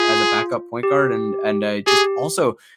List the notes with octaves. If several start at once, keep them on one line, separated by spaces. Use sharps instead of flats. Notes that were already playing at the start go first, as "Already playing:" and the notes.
Already playing: F4 G#4
G4
G4 G#4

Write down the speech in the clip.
as a backup point guard and and uh, just also